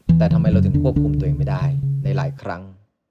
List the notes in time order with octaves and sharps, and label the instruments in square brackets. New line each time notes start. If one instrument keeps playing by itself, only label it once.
[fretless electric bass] E2 E3
C#3 E3
E3
F#2 C#3 F#3
E2 D3 D4
C#2 D3 D4
C#3
C#3
C#3
C#3
C#3